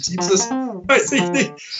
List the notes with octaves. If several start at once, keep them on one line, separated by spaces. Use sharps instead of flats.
D3
F3
G3
A#3
C4
F3
G3
D3
F3
D3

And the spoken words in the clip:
Teams ist. Weiß ich nicht.